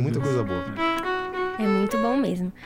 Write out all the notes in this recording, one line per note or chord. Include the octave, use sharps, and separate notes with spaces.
C#4
C#4
E4
F#4
F#4
A4
C#5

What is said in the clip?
muita Deus. coisa boa. É muito bom mesmo.